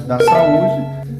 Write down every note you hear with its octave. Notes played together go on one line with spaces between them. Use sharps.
A#4
A5
E5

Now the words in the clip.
da Saúde